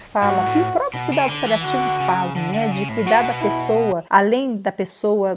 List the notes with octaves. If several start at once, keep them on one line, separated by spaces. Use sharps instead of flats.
G#2 F#4
A2
B2
C#3
D3
E3
D3 F#4
C#3
D3
D3
C#3
A2
B2 F#4
E4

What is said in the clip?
fala, que os próprios cuidados paliativos fazem, né, de cuidar da pessoa, além da pessoa,